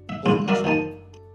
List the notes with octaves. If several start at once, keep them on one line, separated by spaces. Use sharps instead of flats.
E5
C#3 G#3 E4 F4
F#4 A#4 D5 E5 F5
D#3 F3 D#4 A5